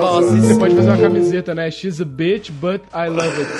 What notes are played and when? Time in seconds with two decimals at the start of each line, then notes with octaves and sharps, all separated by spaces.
0.10 F3 C#5
0.27 A2
0.43 A3 A#4
0.60 F3
0.76 A2 A#4
0.93 F3
0.98 A4
1.10 F3